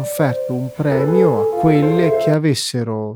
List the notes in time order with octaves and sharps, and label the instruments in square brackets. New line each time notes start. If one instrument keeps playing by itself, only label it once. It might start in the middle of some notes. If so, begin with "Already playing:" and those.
Already playing: [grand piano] D5
[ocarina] C5
[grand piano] B4
A4
B4
[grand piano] G#4 [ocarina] A4
[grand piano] F4
A4
C5
[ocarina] G#4
[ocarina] A4 [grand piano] E5
[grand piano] C5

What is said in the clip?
offerto un premio a quelle che avessero